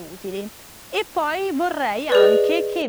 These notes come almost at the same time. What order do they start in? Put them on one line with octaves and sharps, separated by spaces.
B4 D5 G#4 D#5